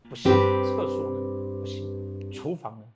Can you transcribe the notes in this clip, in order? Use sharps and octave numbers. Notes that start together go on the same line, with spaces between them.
G2 C4 G4 B4